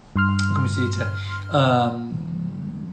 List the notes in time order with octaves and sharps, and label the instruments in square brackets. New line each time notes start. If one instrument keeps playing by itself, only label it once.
[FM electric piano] G2 C6 F6